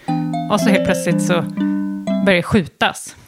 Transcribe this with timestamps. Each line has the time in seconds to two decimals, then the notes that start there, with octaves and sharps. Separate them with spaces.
0.08 E3 B3 D4 G5
0.33 F5
0.59 F3 C4 E5
0.68 C5
0.75 D5
0.87 D5
0.91 C5
1.08 E3 G3 D4
1.57 G3 D4
2.07 G3 C4 E5